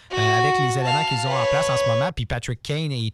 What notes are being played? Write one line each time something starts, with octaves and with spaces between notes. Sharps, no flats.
F#4
F5 A5
B4 C#5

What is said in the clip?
euh, avec les éléments qu'ils ont en place en ce moment, puis Patrick Kane et